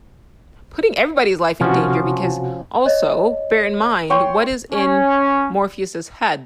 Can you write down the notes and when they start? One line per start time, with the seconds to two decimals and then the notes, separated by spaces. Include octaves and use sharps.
1.61 C3 F3 C#4 F#4
2.86 C#5 D#5
4.10 C#5 G5 C6
4.73 C#4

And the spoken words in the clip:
Putting everybody's life in danger because also, bear in mind, what is in Morpheus's head?